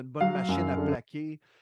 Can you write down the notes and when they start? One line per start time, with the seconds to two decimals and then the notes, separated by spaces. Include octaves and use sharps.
0.20 F#3 F5
0.49 F#2
0.77 D3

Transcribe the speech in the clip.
une bonne machine à plaquer.